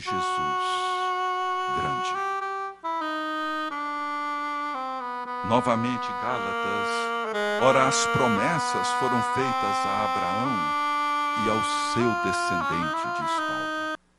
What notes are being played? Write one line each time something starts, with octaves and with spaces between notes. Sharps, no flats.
F#4
G4
G4
E4
D#4
D4
C4
B3
B3
A#3
A3
G#3
A#3
B3
C4
D4
F4
C#4
D4
D#4
E4
F4
E4
D#4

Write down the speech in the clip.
Jesus grande. Novamente, Gálatas Ora, as promessas foram feitas a Abraão e ao seu descendente, diz Paulo.